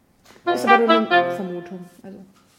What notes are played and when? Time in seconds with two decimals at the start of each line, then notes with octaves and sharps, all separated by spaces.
0.46 B2 F4
0.67 G4
0.89 E4
1.11 C3 F3 F4